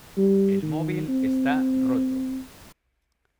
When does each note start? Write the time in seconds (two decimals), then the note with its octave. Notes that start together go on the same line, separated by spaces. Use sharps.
0.17 G3
0.62 D#3
1.08 C4